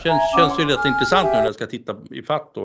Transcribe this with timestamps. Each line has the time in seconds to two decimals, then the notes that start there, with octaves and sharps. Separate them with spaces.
0.08 E5 G#5 A#5
0.32 C#4 F#5 D6 E6
0.48 C6
0.75 G#5 F6
1.08 G#4
1.22 G4 E5 G#5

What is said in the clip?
Känns, känns ju lite intressant nu när jag ska titta i fatt då.